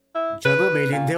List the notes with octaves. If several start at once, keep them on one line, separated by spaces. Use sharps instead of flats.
E4
B4
A#2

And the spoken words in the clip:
Canım elinde